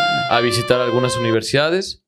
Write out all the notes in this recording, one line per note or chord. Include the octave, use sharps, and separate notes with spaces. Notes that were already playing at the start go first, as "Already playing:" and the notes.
Already playing: F5
D5
C5